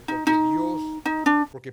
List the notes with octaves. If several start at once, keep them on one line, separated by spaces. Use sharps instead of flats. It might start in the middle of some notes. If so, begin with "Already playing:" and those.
D#4
D#4
D#4
D4